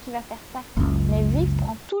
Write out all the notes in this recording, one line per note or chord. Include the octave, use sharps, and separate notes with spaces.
F#1 C#2